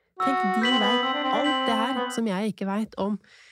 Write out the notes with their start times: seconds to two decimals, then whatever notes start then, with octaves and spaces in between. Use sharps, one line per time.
0.19 F#4 E6
0.61 B3 G6 B6 F#7
0.71 C4
0.79 B3
1.03 C4 E6
1.13 D4
1.24 C4
1.33 D4
1.44 C4 G6 B6 F#7
1.86 C4 E6
1.95 B3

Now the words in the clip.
Tenk, de veit alt det her som jeg ikke veit om.